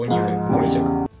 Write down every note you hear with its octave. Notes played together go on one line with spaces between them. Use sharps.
G#2 F3 G#3
E2 C#3 G3